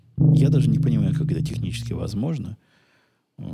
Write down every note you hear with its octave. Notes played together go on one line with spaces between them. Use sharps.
C2 C3 D#3
C2 A#2